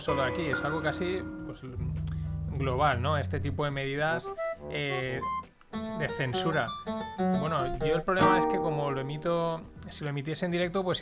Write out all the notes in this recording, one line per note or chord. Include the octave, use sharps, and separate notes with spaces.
A1 E2 F#3 D#4 F4 B4 C#5
F6 F#6
F#1 C#2 D#3
F#2
B2
G4
E5
D2
F#4
A#2
C6
A3
A#4
F#3
A5
D6
A3
A4
F#3
A3
F4
D#3
A#3 D#4 G4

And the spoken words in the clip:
solo aquí, es algo casi pues, global, ¿no? Este tipo de medidas eh, de censura. Bueno, yo el problema es que como lo emito, si lo emitiese en directo, pues